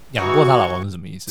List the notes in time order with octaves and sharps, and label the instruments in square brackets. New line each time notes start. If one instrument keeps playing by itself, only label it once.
[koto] E3 D#4 [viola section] F#4 [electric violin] C#6 G#6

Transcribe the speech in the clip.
养过她老公是什么意思？